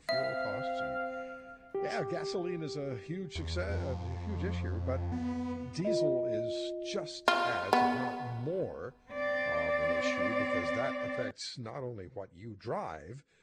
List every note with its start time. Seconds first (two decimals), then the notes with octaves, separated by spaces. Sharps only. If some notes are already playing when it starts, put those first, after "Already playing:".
0.09 C4 E5 F5
1.75 G4
3.35 E2
3.69 F2
5.12 B3
5.85 F4 D#5
7.28 F4
7.73 B3
9.12 C4 D5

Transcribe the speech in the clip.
fuel costs. And yeah, gasoline is a huge success, a huge issue, but diesel is just as, if not more, of an issue because that affects not only what you drive,